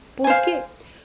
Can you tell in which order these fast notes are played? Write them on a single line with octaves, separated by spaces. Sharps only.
G#5 C5 F5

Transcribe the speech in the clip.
¿Por qué?